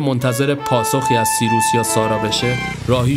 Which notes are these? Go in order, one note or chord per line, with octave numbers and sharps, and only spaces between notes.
C#5
A4
A5
A5
E4 A4
G5 C6